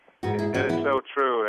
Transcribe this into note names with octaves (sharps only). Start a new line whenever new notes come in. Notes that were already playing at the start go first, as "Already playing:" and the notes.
G#2 F#4 B4
E4 G#4
G#2 C#4 F#4
B3 E4